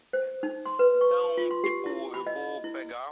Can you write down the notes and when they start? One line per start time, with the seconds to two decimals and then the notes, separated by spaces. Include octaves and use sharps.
0.13 C5
0.43 D#4
0.66 C6
0.79 B4
1.01 C#6
1.37 F4
1.51 C6
1.64 G4
1.86 E4
2.14 B5
2.27 D#5
2.64 E4